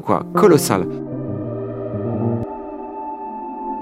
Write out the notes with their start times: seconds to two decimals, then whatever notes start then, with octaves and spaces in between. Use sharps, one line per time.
0.20 F3
0.35 F3
0.51 C#3
1.12 C3
1.28 G#2
1.43 A#2
1.94 G#2
2.05 A#2
2.14 G#2
2.21 A#2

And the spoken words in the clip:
quoi, colossale.